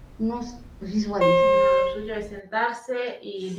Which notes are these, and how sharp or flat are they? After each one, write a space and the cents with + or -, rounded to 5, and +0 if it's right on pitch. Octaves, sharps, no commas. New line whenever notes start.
C5 +35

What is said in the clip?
nos visualizan. No, lo suyo es sentarse y Sí.